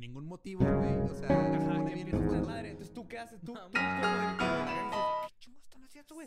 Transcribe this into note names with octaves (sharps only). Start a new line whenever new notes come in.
C2 F#2 C#3 G#3
D#3 E3 F#3 C#4
G#1 E2 G#2
F#2 F6 A#6 B6 D#7
F#2 G#4 F6
D1 B3 E4 F6
B5 E7
D#5 A5 B5